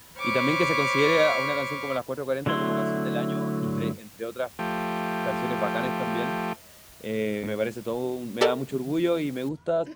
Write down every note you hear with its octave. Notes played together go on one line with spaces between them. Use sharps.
C5 C#5 B5 C#6 D6 F6
D3 F#3 A3 E4 C6
F3 A3 G4
G4 A4 A#4 D5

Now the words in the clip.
Y también que se considere a una canción como Las 440 como canción del año, entre, Ujú. entre otras canciones bacanes también. Eh, me parece todo, un- me da mucho orgullo y me gusta